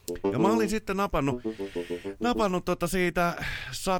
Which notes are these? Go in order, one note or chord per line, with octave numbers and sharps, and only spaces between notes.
F2
G2
A2
B2
A2
G2
F2
F2
G2
A2
A2